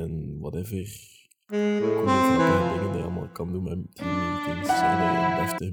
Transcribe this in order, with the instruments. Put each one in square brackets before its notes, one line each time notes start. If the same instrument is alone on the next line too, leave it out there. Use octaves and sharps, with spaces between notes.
[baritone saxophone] G#3
A2
C4
E3
F3
[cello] D4
[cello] F3 E4 [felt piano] F#5